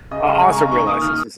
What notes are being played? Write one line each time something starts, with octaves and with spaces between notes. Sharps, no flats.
C#3 D#5
G#3 F5
A#5
C#3 G#5
C#6
G#3 A#5
D#3 C#6
A#3 D#6
D#3 F6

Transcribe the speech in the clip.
uh, also realized this is